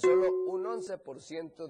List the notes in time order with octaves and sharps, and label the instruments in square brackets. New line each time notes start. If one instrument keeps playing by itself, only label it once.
[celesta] F#4